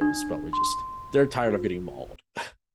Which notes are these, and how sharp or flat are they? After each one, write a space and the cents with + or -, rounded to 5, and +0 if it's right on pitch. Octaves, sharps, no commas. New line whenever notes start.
D4 +30
C6 -10
F4 +40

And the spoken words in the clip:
It was probably just they're tired of getting mauled.